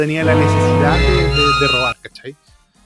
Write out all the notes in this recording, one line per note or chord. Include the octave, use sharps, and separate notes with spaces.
G2 E3 A3 B3 D#4
B1 C#3 G#4 E6 A6 C7
D#6 F6